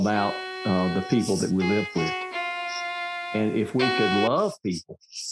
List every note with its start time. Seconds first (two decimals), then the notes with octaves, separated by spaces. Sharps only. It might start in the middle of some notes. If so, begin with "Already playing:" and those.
0.12 F#4
1.59 G#4
1.96 F#4
2.33 F4
3.79 F#4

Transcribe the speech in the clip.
about uh, the people that we live with. And if we could love people